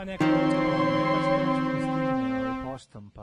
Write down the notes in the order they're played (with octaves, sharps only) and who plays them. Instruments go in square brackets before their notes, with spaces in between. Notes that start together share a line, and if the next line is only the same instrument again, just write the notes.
[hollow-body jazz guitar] D#3 F3 [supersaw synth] C4 [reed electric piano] D#4 [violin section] C#5 C6